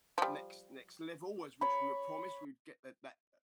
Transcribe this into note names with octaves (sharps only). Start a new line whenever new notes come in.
F3 G3
C#5 B5